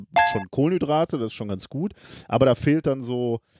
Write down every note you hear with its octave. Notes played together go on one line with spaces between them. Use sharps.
F5 A5 G#6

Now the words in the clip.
schon Kohlenhydrate, das ist schon ganz gut. Aber da fehlt dann so